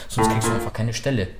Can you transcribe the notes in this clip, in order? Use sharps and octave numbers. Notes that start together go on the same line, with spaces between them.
A2
A#2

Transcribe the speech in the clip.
sonst kriegst du einfach keine Stelle.